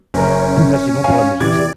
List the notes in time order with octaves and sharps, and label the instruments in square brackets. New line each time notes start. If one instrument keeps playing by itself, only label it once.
[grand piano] F#1 A#4 [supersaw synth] C#4
[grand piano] C#5 F5 G#5
[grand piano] C3 E3 G#6 [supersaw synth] D5